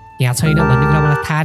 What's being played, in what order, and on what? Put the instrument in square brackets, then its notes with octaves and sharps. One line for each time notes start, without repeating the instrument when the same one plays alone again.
[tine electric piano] C#2 F6
[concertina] G4 A#4 A5
[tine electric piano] F#6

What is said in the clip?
यहाँ छैन भन्ने कुरा मलाई थाहा